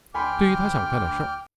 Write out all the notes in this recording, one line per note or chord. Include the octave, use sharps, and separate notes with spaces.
D2 G5 G#5 B5 C6 D6 F6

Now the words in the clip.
对于他想干的事儿，